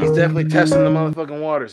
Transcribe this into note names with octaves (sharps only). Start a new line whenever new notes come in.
D#3 A#4
D#3
D#3
D#4
D#3 C#5
D#3